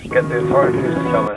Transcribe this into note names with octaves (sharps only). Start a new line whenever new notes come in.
D#3
C#3
B2
A#2
B2
A#2
C#3
E3
C#4
B3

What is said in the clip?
get the authorities to come and